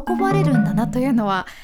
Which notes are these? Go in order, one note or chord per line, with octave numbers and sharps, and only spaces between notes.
A#3
C#4
D#3
E3
G#3